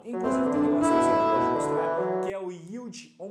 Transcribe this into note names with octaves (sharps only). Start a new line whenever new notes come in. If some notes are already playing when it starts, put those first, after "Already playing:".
F#3
E3 C4
D3
D4
A2
E4
B2
A2
B2
D3
E3
F#3